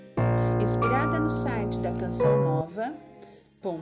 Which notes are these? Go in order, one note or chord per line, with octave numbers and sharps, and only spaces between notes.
A#1
D6 F6 D7
C#3 B4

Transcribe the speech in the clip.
Inspirada no site da Canção Nova.com,